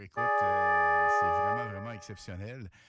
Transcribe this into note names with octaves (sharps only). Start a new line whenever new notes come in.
G#4 D5